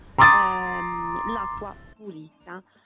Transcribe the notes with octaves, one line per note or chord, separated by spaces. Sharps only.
A#5 C6 D6 D#6 A6